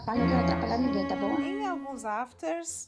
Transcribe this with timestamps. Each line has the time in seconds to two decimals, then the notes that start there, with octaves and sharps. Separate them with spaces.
0.14 E2 F3 C#4
0.79 C#4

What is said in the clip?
paz, não quero atrapalhar ninguém, tá bom? Em alguns afters